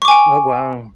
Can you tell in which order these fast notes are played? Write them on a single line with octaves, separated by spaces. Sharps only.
C#6 D6 G#5 G5